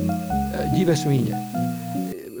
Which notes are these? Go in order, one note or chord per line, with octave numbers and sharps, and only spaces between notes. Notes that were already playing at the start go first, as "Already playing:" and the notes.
Already playing: F#2 F3 G#3 D#4 C#5
F5
C#2 C#3 G#3 F#5
C#3 F3 A#3 D#4
B2 G#3 D#4
F#5
A#2 F3 B3 F5
F#3 C#4